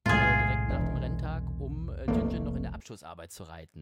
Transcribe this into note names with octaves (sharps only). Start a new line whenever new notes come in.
B1 E2 A2 C3 G#3 F4 G#4
E1
F1 A3 A#3